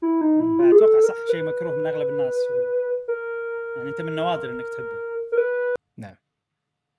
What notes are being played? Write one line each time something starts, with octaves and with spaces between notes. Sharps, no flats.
E4
D#4
E4
F4
G#4
A4
A#4
B4
A#4
A#4
B4